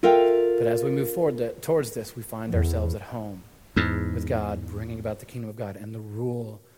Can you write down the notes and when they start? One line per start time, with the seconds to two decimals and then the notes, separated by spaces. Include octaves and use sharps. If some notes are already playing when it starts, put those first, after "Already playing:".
0.03 F4 A4 A#4 E5 F5 G5
2.51 E2
3.76 E2 G#2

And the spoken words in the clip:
But as we move forward the, towards this, we find ourselves at home with God, bringing about the kingdom of God and the rule